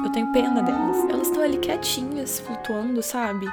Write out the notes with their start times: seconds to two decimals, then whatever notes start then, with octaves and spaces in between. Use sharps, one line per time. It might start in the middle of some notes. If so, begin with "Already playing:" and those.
Already playing: C#4
0.57 B3
0.67 C#4
0.77 D#4
0.88 F#4
0.98 F4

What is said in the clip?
Eu tenho pena delas. Elas estão ali quietinhas, flutuando sabe?